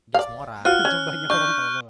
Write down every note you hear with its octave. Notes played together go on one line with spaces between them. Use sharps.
D5 F5
F4 F#4 C5 F6 F#6
C#4
D4 C#6 G6